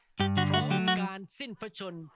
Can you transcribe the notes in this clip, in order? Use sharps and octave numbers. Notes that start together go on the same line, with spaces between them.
G2 G4
D3 F#4
A3 F#4
F#3 G4
F#4